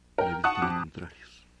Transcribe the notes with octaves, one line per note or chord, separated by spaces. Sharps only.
A#4 G5
F#5 A5 C#6 D#6 F#6
F2 A5 D6